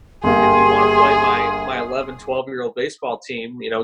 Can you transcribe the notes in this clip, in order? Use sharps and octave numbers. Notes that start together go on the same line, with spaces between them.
G1 A#3 G4 G#4 C6